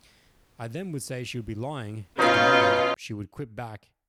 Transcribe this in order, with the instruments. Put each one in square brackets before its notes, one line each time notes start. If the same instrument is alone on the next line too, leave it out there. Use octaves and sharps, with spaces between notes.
[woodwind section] B2 [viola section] C#4 F4 [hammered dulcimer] D#4 D#5 F5